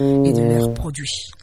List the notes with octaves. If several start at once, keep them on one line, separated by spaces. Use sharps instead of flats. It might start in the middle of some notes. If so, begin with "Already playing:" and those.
Already playing: C#3
A#2